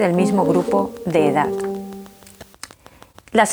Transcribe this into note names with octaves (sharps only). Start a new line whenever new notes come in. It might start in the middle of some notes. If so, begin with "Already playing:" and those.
G#3 C4
A#3 C#4
A#3 C#4
G3 A#3
G3